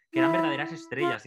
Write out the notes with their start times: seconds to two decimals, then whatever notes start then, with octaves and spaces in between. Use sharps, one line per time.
0.14 E4
0.99 F4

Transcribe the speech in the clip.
que eran verdaderas estrellas,